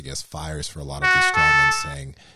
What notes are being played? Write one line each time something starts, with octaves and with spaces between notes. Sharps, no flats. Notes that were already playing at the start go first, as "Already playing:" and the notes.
F#4
A4